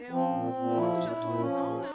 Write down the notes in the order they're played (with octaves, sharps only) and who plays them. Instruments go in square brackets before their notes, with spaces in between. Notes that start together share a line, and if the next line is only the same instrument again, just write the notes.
[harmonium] F3 C4
A#2
A#2
F3 E4
A#2
A#2
F3 C#4
A#2